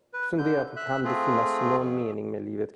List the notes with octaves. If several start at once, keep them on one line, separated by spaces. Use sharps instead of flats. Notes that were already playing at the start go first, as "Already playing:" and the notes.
B4
D3 G6
E5 F#6
A3 C4 F4 G#4
F2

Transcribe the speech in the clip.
fundera på kan det finnas någon mening med livet?